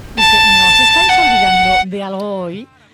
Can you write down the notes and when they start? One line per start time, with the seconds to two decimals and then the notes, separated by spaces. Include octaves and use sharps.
0.19 A5
1.09 F#5